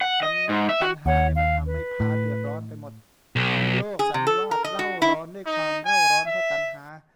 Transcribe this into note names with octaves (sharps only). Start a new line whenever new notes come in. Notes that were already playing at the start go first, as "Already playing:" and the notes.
F#5
D#5
G#2
E5
F#4
D#2 C#5 F#5
F5
B4
A2
B1
G#4
C3
A4
A#4
D#5
F#4
E4
D#4
G#5
E5